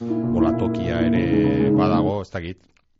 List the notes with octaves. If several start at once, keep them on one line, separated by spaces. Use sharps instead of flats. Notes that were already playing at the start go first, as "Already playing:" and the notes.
Already playing: A#2
A#3 E4
A#2
A#3 E4
A#2
A#3 E4
A#2
A#3 E4
C#3
G#3 D#4
C#3
G#3 D#4
C#3
G#3 D#4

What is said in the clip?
bolatokia ere mm. badago, ez dakit,